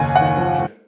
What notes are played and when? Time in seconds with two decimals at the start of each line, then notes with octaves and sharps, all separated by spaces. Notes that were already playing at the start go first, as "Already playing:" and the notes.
Already playing: F#1 D#2 G#5
0.16 F#5
0.37 F3